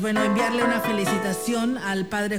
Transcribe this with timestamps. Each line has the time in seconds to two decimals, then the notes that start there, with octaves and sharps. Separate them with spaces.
0.16 A3 C4
0.38 B3 D4
0.61 C4 E4
0.84 G4 B4
1.06 F#4 A4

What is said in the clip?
bueno, enviarle una felicitación al padre